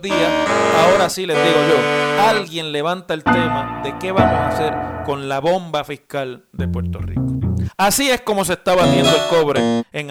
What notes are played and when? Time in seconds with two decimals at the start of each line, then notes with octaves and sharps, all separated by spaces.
0.10 D#2 D4 D#4
0.46 F#2 A#2 G#3
1.34 D3 B3
3.26 A#1 B3 A5 D#6 F#6 C7
4.18 F1 A#1 E5 F#5
6.59 F2
6.99 F1
7.16 D1 C3 A#3 C4
7.41 F1 F2 A#2 F#3
8.81 E2 C#3
9.04 D4 F#4 E5 G#5
9.56 A#2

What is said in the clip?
días Ahora sí les digo yo, alguien levanta el tema de qué vamos a hacer con la bomba fiscal de Puerto Rico. Así es como se está batiendo el cobre en